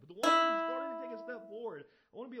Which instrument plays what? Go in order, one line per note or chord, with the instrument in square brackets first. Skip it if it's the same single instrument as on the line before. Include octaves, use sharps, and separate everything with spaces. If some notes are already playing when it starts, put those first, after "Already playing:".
[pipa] E4